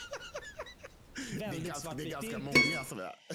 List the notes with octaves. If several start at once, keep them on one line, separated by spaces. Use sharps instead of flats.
C#6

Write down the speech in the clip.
det, är väldigt ganska, det är ganska många som är